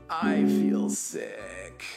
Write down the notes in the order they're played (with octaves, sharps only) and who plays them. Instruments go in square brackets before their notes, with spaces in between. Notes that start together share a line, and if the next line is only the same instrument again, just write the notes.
[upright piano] G#3 C#4 F#4